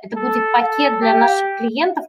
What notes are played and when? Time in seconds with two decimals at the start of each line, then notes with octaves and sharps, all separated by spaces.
0.16 A4
0.59 A4
1.02 G4